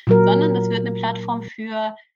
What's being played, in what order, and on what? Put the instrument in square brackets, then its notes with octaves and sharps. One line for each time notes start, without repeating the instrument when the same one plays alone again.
[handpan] A#2 F#3 A#4